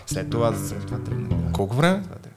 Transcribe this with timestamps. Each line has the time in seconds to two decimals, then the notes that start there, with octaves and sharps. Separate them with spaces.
0.11 D3
0.31 G2
0.51 G2
0.71 G2
0.91 B2
1.11 B2
1.31 E2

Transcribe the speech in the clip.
След това, след това тръгнах, да. Колко време?